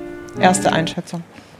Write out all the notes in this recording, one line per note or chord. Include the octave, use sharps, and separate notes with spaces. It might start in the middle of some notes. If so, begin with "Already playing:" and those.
Already playing: D4 F4
B2 G3 D4 G#4